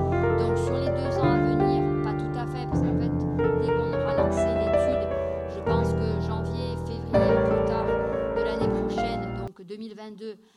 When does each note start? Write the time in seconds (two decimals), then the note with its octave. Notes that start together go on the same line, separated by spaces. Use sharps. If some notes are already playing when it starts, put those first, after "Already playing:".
Already playing: F1 F2 E3 G4
0.12 F4
0.23 A#4
0.30 A4
0.49 A#4
0.67 C#5
0.87 D5
1.05 C#5
1.16 G4
1.23 D2 D3 G3 F4
1.60 G4
2.71 F1 E2 D3 F3
3.39 A#4
3.44 A4
3.68 A#4
3.93 C#5
4.08 C#5
4.18 E2 E3 G3 D5
4.37 E5
4.56 E5
4.67 E5
4.73 D5
4.88 D5
4.93 E5
5.11 C#5
5.66 E1 E2 E3 G3 A#4
7.13 A1 A2 G3 D5
7.21 C#5
7.29 A#4
7.37 C#5
7.51 A4
7.88 A#4
8.13 C#5
8.36 A#4
8.61 A#1 A#2 G3 A4
8.98 F5